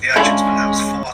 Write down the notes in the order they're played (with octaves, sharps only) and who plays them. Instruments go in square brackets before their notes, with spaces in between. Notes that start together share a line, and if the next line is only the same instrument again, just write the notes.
[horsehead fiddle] G#3 C#4 [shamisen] D4 E4 F4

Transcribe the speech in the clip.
the Ancients, but that was far